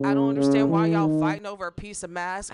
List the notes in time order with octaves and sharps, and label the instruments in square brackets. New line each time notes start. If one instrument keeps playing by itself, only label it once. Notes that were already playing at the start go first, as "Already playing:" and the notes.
Already playing: [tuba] C#3
C#3
E3
D#3